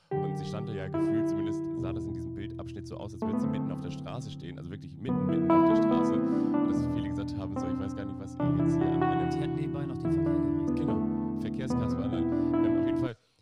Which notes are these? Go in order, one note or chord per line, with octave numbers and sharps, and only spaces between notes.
F#2 D3 G4
E4
E2 B2
A3
B3
F#2 D3 C4
F#2 D3 B3
E4
E4
A3
B3
C4
D4
D4
E2 B2
C4
E2 C3 E3 D4
E4
F#4
F#4
E2 D3 E4
D4
B3
A3
E2 B2 B3
C4
E4
D4
E4